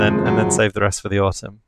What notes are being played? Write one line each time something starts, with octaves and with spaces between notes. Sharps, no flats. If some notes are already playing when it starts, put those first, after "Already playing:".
Already playing: F#1 F2 D#3 F3
G#3
F#3